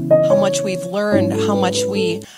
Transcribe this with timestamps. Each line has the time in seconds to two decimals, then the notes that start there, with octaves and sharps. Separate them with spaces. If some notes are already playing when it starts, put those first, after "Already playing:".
Already playing: C#3 E3 B3
0.11 D#5
0.30 C#5
1.12 G#2 F#3 C#4 E4 C#5
1.33 A4
1.53 B4
1.74 B4
1.95 A4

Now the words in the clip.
how much we've learned, how much we,